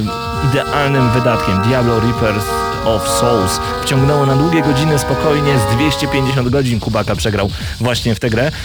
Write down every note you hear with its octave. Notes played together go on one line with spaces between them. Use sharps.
A#3 E6
G4
A#3
D#4
A#3
G4
A#3 D#6
G4
A#3
C#4
A#3
G4
B3
G#4
B3
D#4 G5
B3 G5
G#4 G#5
C#4 A#5
C#6
C#4 B5
G#4 B5